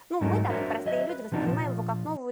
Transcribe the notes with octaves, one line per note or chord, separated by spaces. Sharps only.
G#2 F#3 A3 D#4 F#4 A#4
D4 F#4 A#4 C5 C#5 E5
F#3 D#5 E5
B4
C3 F3 D4 D#4 F#4
A#2 F3